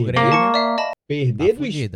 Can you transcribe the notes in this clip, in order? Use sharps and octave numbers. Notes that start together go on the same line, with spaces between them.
A#3
A5 C#6 C#7
D5 E5 F5
D#5 A5 B5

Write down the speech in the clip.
do Grêmio. perder Tá do fudido.